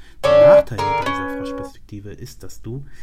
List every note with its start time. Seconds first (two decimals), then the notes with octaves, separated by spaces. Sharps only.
0.24 D3 C#4 D4
0.78 D3 G#4 A#4 A#5
1.02 C#4 B4